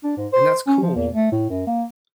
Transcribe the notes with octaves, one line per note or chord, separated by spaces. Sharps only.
D4
G#2
C5
C#4
F3
E2
A3
A2
F#2
A#3